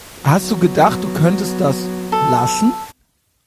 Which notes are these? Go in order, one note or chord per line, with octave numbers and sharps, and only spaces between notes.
F#3 B3
A4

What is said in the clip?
hast du gedacht, du könntest das lassen?